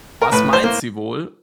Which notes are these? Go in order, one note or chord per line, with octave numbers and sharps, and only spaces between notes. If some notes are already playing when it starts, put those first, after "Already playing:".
A#4
A2 B4
C5
A#3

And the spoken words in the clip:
was meint sie wohl?